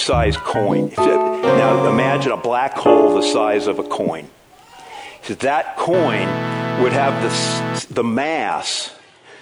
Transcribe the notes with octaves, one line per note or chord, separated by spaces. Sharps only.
D2 G2 D#3
B5 F6 F#6
A#2 G5 A#5 F#6
D3 G#3 C4 D4 F4 B4
A3 F#4 A5 D#6
C#3 F#3 A#3 C4 A#4 C5 D6
D4 F4 G#4 C#5
B2 E3 A3